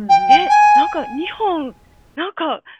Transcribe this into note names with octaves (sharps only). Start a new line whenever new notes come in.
G5
G5
G#5